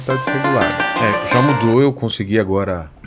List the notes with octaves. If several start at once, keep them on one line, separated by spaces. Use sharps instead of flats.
C5
D4 G4
F4
D4 G4
G4
F3 C5
D5
D4 C5
A#4